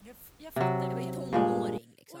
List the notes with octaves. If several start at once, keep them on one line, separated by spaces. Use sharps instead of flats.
C3 F#3
G2 A#2 G#3